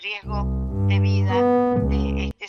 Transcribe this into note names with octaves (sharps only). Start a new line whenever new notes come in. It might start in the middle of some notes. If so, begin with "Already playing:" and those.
C2
G2
B3
C#2